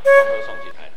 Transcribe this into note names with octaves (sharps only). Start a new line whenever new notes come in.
C#5